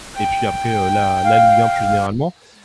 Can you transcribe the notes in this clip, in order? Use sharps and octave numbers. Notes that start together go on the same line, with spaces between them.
G5
F5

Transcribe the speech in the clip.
et puis après la, la Ligue 1 plus généralement